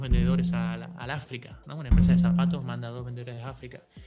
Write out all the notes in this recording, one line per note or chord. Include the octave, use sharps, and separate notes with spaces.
F3
F3